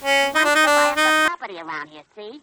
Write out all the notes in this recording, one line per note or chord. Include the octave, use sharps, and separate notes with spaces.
C#4
D#4
D4
D#4
D4
D#4